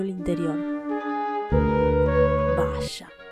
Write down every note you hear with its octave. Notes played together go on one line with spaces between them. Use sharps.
D4
G#4
D2 A#4 B4
C#5